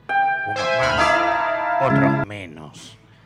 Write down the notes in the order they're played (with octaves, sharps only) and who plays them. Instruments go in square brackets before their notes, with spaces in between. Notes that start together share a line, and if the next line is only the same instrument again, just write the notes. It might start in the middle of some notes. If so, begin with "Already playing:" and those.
[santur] G5
[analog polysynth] C5 E5 G#5
D2 B5 F6
[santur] D#4 E4 D6 [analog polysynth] F5 A5
[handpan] C#3 G#3 C#4 [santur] E4